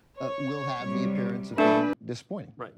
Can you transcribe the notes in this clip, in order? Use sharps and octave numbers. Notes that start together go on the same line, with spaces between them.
C#5
C3 F#3 G3
F#3 A3 D4 B4 D5